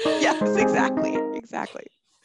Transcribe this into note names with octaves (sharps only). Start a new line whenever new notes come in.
D#4 D5
D#4
G#3 C5
G4
C4 G#4
C4
D#4
D#4 A#4